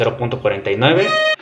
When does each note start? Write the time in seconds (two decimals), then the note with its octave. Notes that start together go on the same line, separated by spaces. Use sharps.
1.00 D#5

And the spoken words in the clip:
0.49